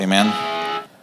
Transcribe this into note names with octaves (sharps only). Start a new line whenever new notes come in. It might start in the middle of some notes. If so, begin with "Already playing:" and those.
G#4 E5